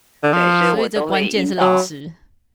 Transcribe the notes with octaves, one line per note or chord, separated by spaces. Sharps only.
D3
F3
F#3